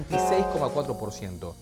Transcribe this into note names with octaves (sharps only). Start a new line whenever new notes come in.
F#3 G#3 C5